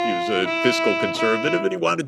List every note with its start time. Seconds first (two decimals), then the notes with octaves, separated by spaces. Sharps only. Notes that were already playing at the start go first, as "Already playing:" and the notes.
Already playing: F4
0.44 E4
1.17 E4